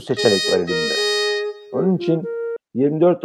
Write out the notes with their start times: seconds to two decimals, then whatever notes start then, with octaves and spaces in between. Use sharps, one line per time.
0.17 G#4 D#5
0.43 G#4
0.69 A#4 D#5
0.95 G#4
1.72 G4
1.98 F4
2.23 A#4